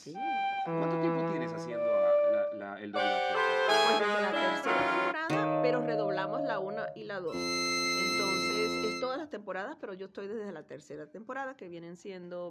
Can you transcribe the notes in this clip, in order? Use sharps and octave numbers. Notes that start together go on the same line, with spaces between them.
G5
E3
D5
G4 C5 D5 F#5
B3 G4 A4 C5
A2 E3 A3 G#4 G5 G#5
G#3
C#3 G#3 D4 E4
D#3 E3 F#3 C#4 F4
D#3 A4 C#5 D#5 F5
F2 E6 C7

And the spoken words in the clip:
Sí, sí. ¿Cuánto tiempo tienes haciendo a- la- la- el doblaje de Carmen? Pues desde la tercera temporada, pero redoblamos la una y la dos. Entonces, es todas las temporadas, pero yo estoy desde la tercera temporada, que vienen siendo